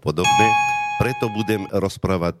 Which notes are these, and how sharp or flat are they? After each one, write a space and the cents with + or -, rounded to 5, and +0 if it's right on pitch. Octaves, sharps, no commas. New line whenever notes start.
G#5 +0 C#6 +0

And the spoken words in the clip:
podobne. Preto budem rozprávať